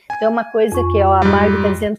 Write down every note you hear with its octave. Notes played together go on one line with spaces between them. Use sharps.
G#5
F2 C#6
G#2 G3